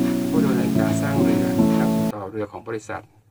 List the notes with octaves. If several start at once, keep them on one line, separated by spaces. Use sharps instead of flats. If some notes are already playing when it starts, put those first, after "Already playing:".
Already playing: B2 F#3 C#4 E4
C#3 F#3 A3
A2 E3 C#4 E4
B2 F#3 C#4 E4
E3 A3 C#4 E4